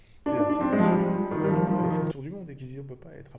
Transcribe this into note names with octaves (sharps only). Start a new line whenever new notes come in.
D4
D4
D4
C4
G#3
F3
G3
D#3
G3
F3
F3
D#3